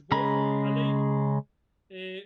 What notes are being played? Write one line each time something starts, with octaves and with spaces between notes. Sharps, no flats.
C#3 G#3 A#5 B5